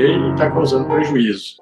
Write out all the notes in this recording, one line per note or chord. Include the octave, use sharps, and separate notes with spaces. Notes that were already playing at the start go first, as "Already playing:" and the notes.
Already playing: C#3 E3
F#2
F#1
C3
C3
D#3
G#4 A#4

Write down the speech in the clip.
e está causando prejuízo.